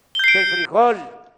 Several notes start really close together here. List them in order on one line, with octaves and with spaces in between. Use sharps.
G7 G6 C7 D7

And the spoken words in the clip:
del frijol,